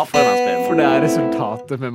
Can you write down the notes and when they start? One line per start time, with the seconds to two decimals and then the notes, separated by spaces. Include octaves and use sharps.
0.14 B3
0.70 A3 C4 E4